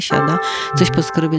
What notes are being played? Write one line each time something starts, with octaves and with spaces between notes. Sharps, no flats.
G4 A4 C5